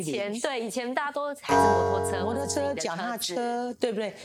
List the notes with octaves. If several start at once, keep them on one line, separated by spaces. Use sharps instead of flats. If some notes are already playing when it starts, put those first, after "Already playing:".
F#2 C#3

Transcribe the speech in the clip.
以前对以前大家都还是摩托车、摩托车、脚踏车，对不对？